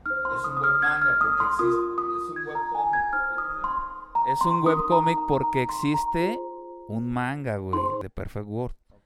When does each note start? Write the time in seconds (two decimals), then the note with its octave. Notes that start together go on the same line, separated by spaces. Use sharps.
0.06 D#4 C5 F6
0.25 C6
0.44 D#6
0.57 D#6
0.64 F6
0.82 G#6
1.02 F6
1.21 D#6
1.40 C6
1.59 F4 A#4 D#6
1.98 D#6
2.36 G#6
2.55 A#5
2.75 G#5
2.93 G#6
3.13 D#4 C5 F6
3.38 D#6
3.64 C6
4.15 A#5
4.41 C6
4.66 D#4 A#4 D#6
4.92 A#5
5.18 A#5
5.43 A#5
5.69 C6
5.94 A#5
6.19 F4 G#4 C5
7.73 D#4 G#4 C5 C6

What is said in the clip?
es un web manga porque existe, es un web cómic. Es un web cómic porque existe un manga, güey, de Perfect World.